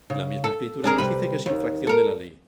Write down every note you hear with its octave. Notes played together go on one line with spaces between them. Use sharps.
C#3
A4
D4 G#4 A#4
C3 G3 B4
D#2
A4 A#4